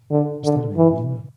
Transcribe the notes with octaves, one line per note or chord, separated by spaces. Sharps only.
D3
D3
E3